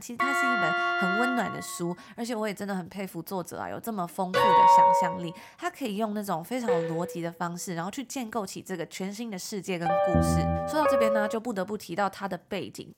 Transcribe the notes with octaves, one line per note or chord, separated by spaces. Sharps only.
F4 F5 C#6 B6
B4 C#5 G#5 A#5
B4
D5 G5
E2
C#5 D#6